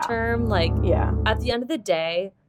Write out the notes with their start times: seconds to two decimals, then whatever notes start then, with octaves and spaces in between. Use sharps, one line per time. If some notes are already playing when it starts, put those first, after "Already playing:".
0.10 G#1 D2